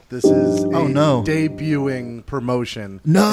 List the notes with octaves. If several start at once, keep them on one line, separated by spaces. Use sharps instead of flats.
G2 F3 D#4 G4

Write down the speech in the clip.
This is a Oh, no. debuting promotion No.